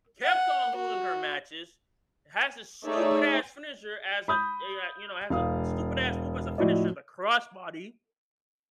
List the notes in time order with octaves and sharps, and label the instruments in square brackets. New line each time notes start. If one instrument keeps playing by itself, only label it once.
[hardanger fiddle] F#5
F#4
[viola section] A3 D#4 G#4 C#5 D5 E5
[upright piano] B5 D#6 G6
E1 F5 D#6
A2 F3 E4 F#4 D5 D#5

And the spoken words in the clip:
Kept on losing her matches. Has a stupid ass finisher as a, you know has a stupid ass move as a finisher, the crossbody.